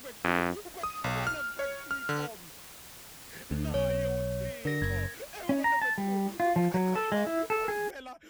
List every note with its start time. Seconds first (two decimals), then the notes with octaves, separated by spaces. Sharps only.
0.24 F2
0.83 D#6
1.04 B1
1.27 F6
1.59 C#5
1.91 F6
2.09 D3
3.51 D2
3.74 B1 C#5
4.65 D3 A#4 A#6
4.82 F#1 G#6
5.49 C#4
5.64 A#5
5.82 A5
5.98 G3
6.40 F4
6.56 F3
6.74 F#3
6.95 A4
7.12 G#3
7.27 E4
7.50 A4
7.68 G#4